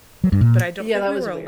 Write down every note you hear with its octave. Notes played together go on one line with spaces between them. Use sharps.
F#3
G2
A#2